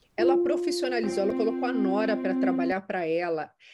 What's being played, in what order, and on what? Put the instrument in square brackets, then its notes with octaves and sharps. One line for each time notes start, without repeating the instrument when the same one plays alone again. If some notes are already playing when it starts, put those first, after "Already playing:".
[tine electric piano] F4
[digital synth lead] C4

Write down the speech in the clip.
Ela profissionalizou, ela colocou a Nora para trabalhar para ela.